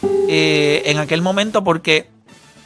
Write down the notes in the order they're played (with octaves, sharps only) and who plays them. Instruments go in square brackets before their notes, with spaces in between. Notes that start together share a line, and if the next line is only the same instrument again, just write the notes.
[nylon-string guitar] G4 G#4